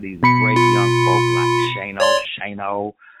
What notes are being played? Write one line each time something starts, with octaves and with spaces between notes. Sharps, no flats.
B2 B5 C#7
F4
C#5 D5 C6